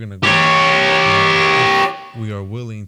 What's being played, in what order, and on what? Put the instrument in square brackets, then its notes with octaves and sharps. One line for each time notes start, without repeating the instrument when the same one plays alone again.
[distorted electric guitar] G4 C#5